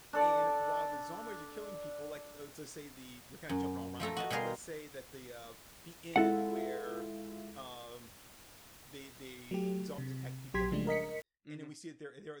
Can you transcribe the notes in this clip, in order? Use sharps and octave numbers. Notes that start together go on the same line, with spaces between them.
D4 A4 D5
F#2
F3 A3 A4 A#5
F#4 D#5 A5
B2 G3 G#4 A#4 F5 C6
G#3 E4 F4 A4 F#5
F#3 A3 G4
C3
A#1 F#3 G4 C6 G#6 B6
C#3 F3 G#3 A3 D4
A#4 D#5 B6 C#7